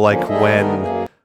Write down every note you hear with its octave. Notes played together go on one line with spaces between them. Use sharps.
D3 F3 A#3 C#4
G3 A3 G#4 D#5 E5
D#3 A3 B3 A#4
F#2 A#3 G#4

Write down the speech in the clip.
like when